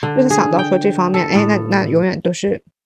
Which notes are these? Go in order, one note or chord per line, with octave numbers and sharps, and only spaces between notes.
D3
G#4
G5
A4
A2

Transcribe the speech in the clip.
就是想到说这方面，哎，那那永远都是，